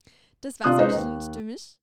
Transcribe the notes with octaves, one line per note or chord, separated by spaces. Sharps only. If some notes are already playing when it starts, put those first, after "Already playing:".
C3 D4 F4 D#6 F#6
G#3 C#4 D#4 B4 C5
D#2